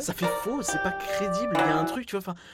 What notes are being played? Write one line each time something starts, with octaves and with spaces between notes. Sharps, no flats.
A#4 D5
G4
D5
E3 F#3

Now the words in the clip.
Ça fait faux, c'est pas crédible, il y a un truc, tu vois, enfin...